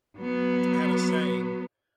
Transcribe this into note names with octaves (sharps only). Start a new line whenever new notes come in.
F#3 B3